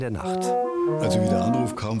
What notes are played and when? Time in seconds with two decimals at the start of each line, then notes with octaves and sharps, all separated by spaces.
0.21 F#3
0.42 B3
0.63 F4
0.84 D#3
1.04 F#3
1.25 A#3
1.46 D#4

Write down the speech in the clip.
der Nacht. Also wie der Anruf kam,